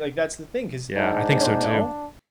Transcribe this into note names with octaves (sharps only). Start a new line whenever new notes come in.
G#2 D4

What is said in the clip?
Like that's the thing because yeah, I think so too.